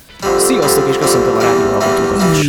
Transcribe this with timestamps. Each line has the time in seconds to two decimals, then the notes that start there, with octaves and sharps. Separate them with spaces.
0.23 F2 D3 G3
0.62 F2 D3 G3
1.02 F2 D3 G3
1.40 E2 E3 G3 A#3
1.81 E2 E3 G3 A#3
2.20 E3 G3 A#3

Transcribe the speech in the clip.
Sziasztok, és köszöntöm a rádió hallgatókat is.